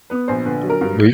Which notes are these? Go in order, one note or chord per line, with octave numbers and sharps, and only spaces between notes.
B3 B4
A#1 C5
D3 B4
F#3
A#4
G2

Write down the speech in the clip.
Oui.